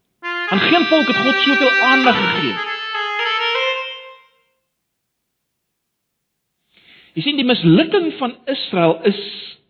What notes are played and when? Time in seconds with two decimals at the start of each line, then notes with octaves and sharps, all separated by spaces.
0.24 F4
0.47 G#4
0.54 G4
2.05 B4
2.14 A4
2.19 A#4
2.34 A4
2.57 G#4
2.65 A4
2.94 G#4
3.19 A#4
3.24 A4
3.40 A#4
3.55 C5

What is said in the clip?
Aan geen volk het God soveel aandag gegee. Jy sien die mislukking van Israel is